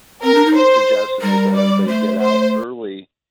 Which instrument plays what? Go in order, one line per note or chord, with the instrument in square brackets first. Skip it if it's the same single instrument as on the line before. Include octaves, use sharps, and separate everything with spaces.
[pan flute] C4 [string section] A#4
[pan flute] D4
D#4
[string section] C5
[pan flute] G3 [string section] A#4
[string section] D5
[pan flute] A3 [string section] C5
[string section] C5